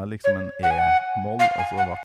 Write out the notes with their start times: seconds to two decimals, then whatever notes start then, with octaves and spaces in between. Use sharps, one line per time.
0.24 C#5
0.63 F#5
0.71 G#5
0.79 F#5
1.40 F5
1.58 G#5
1.78 F#5